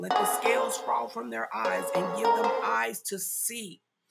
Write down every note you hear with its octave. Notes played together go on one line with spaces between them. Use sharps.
F#4
G#4
C5
C#5
C#5
A#4
C5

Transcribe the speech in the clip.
Let the scales fall from their eyes and give them eyes to see